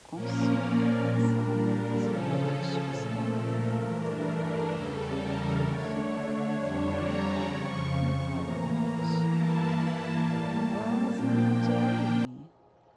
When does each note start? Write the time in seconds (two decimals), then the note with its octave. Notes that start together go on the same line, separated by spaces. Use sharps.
0.13 A#2 F3 A#3 C#4 A#4
0.59 D5
1.05 A#2 G3 D4 A#4
1.96 C#3 F3 C#4 A4
2.42 A4
2.87 A#2 F3 A3
3.33 A#4
3.79 G2 E3 A3 D4
4.70 E2 C#3 G3 A4
5.16 A#4
5.62 D3 A3 D4 C#5
6.53 F2 D3 G3 D4
6.99 A#5
7.45 F2 C#3 F3 C#6
7.91 C#6
8.36 A2 E3 A#3 A#5
9.27 G2 E3 A#3 E4 A5
10.19 A2 G3 A#3
10.64 A5
11.11 A#2 F3 A#3 D4 G5